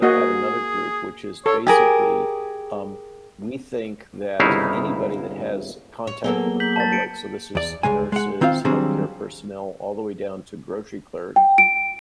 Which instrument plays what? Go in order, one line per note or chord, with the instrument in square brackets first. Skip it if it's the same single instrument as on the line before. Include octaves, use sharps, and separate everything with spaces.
[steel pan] A#3 F#4 D#5 [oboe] G#4
[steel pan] A4 [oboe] C#5
[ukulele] G4 G#4 A#4
[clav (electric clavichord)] G1 C2 C#3 D#4 E4 F5
[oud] C#5
[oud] F#3 A#3 A4 [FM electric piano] B3 G#4 [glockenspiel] G7
[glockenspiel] G6 B6 F#7
A5 A6
C#7 D7
[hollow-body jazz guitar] E2 D5
C#2 C#3 G#3 G#5
G#3 F#5
D#3 C4 F4 C5 D5 F5
D#3 F#3 G3 C4 D4 G#4
[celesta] G5
D7